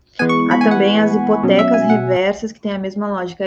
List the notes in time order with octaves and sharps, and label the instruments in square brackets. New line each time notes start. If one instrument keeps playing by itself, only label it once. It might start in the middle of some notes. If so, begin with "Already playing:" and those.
[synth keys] E3 G#3 B3 G#5
C#6
B5
G#5
F#5
B2 F#3 C#4
E5
G#5
F#5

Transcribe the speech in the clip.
Há também as hipotecas reversas que têm a mesma lógica.